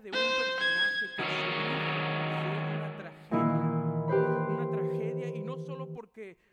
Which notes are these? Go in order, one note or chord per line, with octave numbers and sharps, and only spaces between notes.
C5
G#6
D#3 F#3 G#3 F#4 A#4 C#5
A#2 D#3 E3 E4
G4 B4 C5 B5